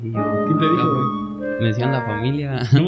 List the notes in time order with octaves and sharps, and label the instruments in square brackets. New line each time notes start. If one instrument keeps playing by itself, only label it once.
[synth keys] A2 G#3 D4 [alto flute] D#5 [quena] D#6
[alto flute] C#6
[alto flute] C5 [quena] D5
[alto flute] A#3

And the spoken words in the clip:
Y yo, ¿quién te ah, dijo, me decían la familia.